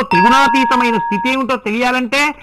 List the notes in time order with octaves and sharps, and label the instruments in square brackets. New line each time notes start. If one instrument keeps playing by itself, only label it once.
[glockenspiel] A#5 G#6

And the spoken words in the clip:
త్రిగుణాతీతమైన స్థితి ఏమిటో తెలియాలంటే